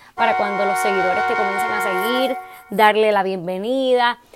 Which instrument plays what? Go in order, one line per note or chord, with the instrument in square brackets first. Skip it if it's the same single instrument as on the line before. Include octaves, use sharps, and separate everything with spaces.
[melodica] F#4 A#4 C6 [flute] F#5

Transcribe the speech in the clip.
para cuando los seguidores te comiencen a seguir, darle la bienvenida